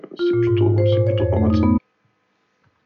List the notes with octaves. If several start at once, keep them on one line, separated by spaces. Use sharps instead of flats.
F4
A#2
G#2
G#5
C5
A#2
C#5
F2
A3
D#4
B3